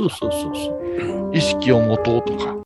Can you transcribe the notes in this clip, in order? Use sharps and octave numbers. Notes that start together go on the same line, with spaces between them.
D4
C5
F4
G3
D4
D5
G#4
G#3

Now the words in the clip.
そうそうそうそ意識を持とうとか。